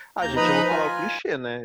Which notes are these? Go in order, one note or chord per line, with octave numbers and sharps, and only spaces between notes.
D#2 A#3 A#5 G6
F3 D#4 B4 D#5 A#5 B5
F4 G#5